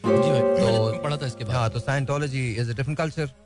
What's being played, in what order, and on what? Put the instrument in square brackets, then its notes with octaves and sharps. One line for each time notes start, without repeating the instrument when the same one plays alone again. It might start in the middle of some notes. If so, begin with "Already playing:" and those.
[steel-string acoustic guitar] G#3 A#3 F4 G4 C5 C#5